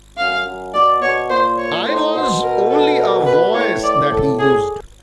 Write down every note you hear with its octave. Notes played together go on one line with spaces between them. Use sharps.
F#2 F5
F#2
B2 D5
B2 C#5
A#2 C5
C#5
A2 C5
B2 C5
A#4
A4
A#4
B4
A2 C#5
D5
A4
G#4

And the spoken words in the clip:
I was only a voice that he used.